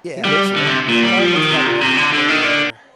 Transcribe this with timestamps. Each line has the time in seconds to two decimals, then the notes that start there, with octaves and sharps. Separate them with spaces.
0.25 G3
0.56 D3
0.66 C3
0.88 A#2
1.03 G3
1.19 F3
1.35 D#3
1.51 C3
1.66 A#2
1.81 C3
1.97 D3
2.12 D3
2.28 D#3
2.44 D3